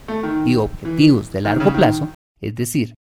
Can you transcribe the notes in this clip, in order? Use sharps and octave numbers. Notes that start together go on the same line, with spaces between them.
A3
D#3
E3
D#3
C#3
D#3